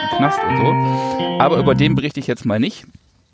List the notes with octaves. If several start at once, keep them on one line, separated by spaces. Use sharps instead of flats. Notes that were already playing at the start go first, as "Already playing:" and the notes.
D#4
F4
G4
A4
C3 A#4
C4
F3
C2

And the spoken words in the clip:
in den Knast und so. Aber über den berichte ich jetzt mal nicht,